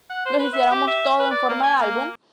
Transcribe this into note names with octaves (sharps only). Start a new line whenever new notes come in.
F#5
C5
B4
E5
G4
E5
B4
D5
A#3
G#5
A#3